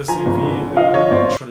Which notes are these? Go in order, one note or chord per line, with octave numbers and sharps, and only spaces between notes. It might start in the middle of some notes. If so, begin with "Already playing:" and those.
F3 G#5 A#5
G#1
D3
F3
F3 D#5 F5
D3 C#5 D#5
G#1 C5 D5